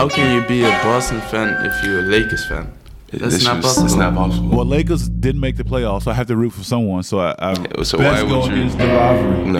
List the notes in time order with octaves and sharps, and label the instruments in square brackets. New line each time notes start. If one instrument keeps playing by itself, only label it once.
[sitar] F#4 C#5
G3 C4 F#4
[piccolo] G6
[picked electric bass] A1 F3 D4
F1 C2 C3
[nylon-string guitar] B2 F3 [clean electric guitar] C5 C#5 D#5